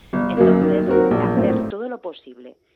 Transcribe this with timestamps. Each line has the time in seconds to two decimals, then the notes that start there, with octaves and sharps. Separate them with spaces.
0.13 G1
0.37 F#2 F#3 A#3
0.61 D#3
0.86 F#3 C4 F#4 A#4
1.11 A#1
1.36 A2 A3 C4